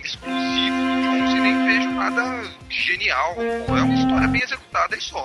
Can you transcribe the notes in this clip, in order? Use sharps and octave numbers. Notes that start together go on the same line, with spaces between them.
C4 F4
A#3
D#1 A#2 C4
F#1